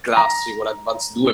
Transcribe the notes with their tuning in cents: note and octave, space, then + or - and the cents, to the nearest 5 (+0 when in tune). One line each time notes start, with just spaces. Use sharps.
A#5 +15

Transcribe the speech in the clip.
classico, l'Advance 2